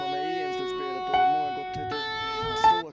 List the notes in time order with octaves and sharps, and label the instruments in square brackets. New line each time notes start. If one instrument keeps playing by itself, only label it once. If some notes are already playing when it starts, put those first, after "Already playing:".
Already playing: [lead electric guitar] F#4
[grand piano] F#5
[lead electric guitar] A4
[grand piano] A5